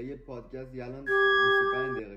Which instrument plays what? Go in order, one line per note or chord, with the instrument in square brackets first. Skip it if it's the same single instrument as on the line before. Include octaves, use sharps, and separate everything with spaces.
[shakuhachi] G4 [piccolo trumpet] G#6